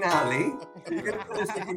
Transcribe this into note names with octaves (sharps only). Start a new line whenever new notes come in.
D#4 F4 G#4 B4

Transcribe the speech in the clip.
now, Lee? Are you going to pull a sickie